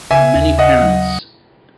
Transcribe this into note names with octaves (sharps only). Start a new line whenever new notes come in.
C#3 E5 G#5
D#2
C#3 D#5 F#5
F#3